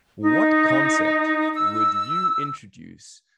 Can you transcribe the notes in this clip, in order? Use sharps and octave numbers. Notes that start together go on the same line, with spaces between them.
D#4
E6